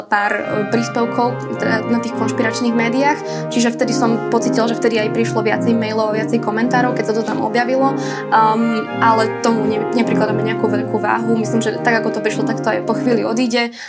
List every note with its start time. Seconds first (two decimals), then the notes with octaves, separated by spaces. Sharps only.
0.13 D5 F5
0.41 C3 D#3 G#3 D#5 G5
0.69 D5 F5
0.98 C3 G3 C4 A#4 D5
1.26 G#4 C5
1.54 A#2 F3 C4 D5 F5
1.83 A#4 D5
2.10 A#2 G3 C4 G#4 C5
2.38 A#4 D5
2.67 D#3 A#3 G#4 C5
2.95 G4 A#4
3.23 D#3 A#3 D#4
3.80 D3 G#3 C4 F4
4.08 F4 G#4
4.37 D#3 G3 C4 D#4
4.65 F4
4.93 C3 D#3 A#3 F4
5.22 F4
5.49 A#2 F3 G#3 C4 D#4
6.06 D3 G3 A#3
6.34 F4
6.62 D3 F3 C4 D#4 G4
7.19 D#3 G#3 C4
7.47 F4 G#4
7.75 D3 G#3 C4 G4 A#4
8.03 G#4 C5
8.31 D#3 A#3 A#4 D5
8.60 D5 F5
8.88 A#2 G3 C4 F5 G#5
9.16 G4 A#4
9.45 D#3 G3 C4
9.72 F4 G#4
10.01 C3 F3 G#3 C4 D#4 G4
10.29 F4
10.57 A#2 G#3 C4
10.86 F4
11.14 C3 D#3 A#3 F4
11.42 D#4 G4
11.70 D#3 A#3 D#4 G4
12.27 D3 G3 C4
12.56 F4
12.83 D3 G#3 C4 D#4
13.11 F4